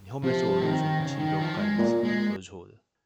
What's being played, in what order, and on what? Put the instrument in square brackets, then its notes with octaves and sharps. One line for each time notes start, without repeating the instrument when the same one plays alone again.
[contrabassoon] C3 [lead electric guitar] F3
[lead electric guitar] D#3
C#3
D#3
F3
G#3
[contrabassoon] A#2
[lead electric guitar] G#3